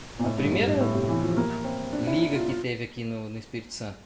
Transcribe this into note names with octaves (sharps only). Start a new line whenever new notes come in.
A#2
A2
G2
G2
A2
A2
C3
E3
F3
A#3
C4
D4
E4
E4
F4
F4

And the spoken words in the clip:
a primeira liga que teve aqui no, no Espírito Santo.